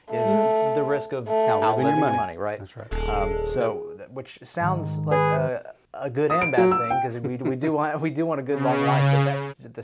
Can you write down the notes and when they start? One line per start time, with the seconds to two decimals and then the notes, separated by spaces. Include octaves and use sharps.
0.11 A3
1.28 A3
1.79 G#5
2.91 D#1 G#3 A4
4.60 G#2 D#3
5.11 G#4 B4
6.30 D#6
6.42 D7
6.57 F#3
6.71 E6
6.90 G5
8.49 C#3